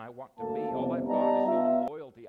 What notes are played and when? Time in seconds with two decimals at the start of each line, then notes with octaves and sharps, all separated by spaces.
0.39 D2 A#3 A4 A5
0.69 G1 F2 C3
1.08 G3 B3 D#4 D5 A5 A#5
1.46 B3 F4 E5